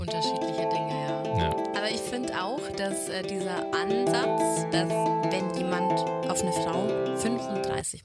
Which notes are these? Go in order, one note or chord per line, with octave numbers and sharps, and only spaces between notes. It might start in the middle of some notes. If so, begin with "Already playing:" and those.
A3
C4
E4
A3
A3
C4
E4
A3
G3
E4
C5
G3
G3
E4
C5
G3
G3
E4
G4
G3
G3
E4
G4
G3
E3
A3
E4
E3
E3
A3
E4
E3
C5
C4
A4
E3
C5
C4
A4
E3
C3
G3
C4
C3
C3
G3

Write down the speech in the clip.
unterschiedliche Dinge, ja. ja. Aber ich finde auch, dass äh, dieser Ansatz, dass wenn jemand auf eine Frau 35